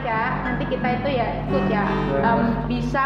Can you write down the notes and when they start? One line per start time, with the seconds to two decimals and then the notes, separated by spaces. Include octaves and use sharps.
0.12 G1 F2
0.45 G#6
0.82 A2
1.49 G2 F#3 G3 F#4
1.83 D#4 G4 A4
2.18 C2 G#3